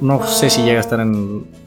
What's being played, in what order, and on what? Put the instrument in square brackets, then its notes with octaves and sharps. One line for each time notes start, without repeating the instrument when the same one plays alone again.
[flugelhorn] A3 [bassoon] A#3